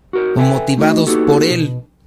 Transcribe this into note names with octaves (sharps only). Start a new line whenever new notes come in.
F#4 A#4 C5
A4 B4 E5 G5 G#5
A3 D#4 F#4 D#5
A#3 B3 D#4 F#4 G4 A4
B2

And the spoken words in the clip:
o motivados por él.